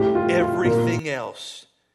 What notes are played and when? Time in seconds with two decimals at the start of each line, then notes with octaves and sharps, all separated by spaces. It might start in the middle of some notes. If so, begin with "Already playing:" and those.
Already playing: A2 G4
0.15 F4
0.40 F4
0.65 A#2 A#4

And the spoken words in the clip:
everything else